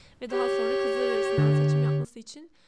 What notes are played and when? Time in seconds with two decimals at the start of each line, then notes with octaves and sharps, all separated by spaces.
0.31 G4 C#5
1.38 D3